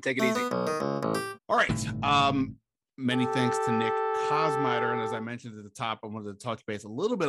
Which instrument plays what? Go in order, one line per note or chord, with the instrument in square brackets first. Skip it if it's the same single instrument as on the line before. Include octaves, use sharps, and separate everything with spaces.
[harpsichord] A3
B3
B1
D#3
C#2
A1
G4
[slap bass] G1 A2 C3 D#3
[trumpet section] G4 A4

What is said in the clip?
Take it easy. All right. Um, many thanks to Nick Kosmider. And as I mentioned at the top, I wanted to touch base a little bit